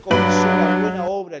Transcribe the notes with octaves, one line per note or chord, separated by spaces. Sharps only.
G2 F#3 D4 B4 F#7